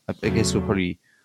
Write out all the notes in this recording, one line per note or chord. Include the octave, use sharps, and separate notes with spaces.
E2 C#3 F#3 A3 F#4